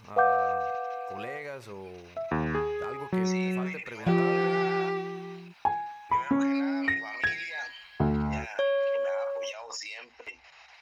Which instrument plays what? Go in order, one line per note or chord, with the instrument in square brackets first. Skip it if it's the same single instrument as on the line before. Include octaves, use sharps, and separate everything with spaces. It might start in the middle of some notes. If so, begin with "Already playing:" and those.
[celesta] B4 F5 F#5 D6 G6
[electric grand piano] E5
D#2
G#4
F#3
[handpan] F3 [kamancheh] G4
[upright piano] G#5
B5
C#4
A#6
G#6
D2
[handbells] C#5